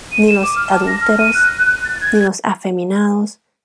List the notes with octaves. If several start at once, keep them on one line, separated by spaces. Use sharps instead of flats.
D#7
E7
D6
F6
A5
A#6
F6
D#7
F#6
F#6
A6
G#6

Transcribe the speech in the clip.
ni los adúlteros, ni los afeminados,